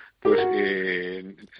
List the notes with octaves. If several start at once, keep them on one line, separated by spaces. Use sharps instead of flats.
G4
A#4
F#4